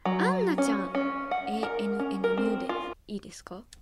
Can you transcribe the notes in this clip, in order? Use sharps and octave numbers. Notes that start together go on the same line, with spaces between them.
F#3
C#4
C#4
F#5
A#4
C#4
A#4
C4
F4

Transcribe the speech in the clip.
アンナちゃん ANN ニューで いいですか？